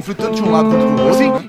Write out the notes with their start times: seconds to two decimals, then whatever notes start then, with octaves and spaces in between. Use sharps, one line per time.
0.19 A3
0.45 A3
0.71 C4
0.97 C4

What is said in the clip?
conflito tanto de um lado quanto do outro, Sim, né?